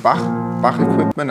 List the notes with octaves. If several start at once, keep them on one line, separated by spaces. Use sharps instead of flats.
A#2 F3 A#3
A2 F3 G#3 C#4 F#4